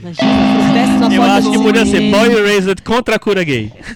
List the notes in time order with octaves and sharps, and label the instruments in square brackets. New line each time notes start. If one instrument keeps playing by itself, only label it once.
[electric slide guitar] G#3 C4 E5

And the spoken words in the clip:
Imagina, protesto na Eu porta acho do que podia ser. Boy Erased contra a cura gay.